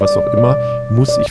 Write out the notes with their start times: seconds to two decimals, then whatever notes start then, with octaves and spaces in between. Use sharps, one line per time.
0.01 G3 D5
0.25 B2
0.37 D5
0.49 B2
0.72 B2
0.96 B2
1.08 D5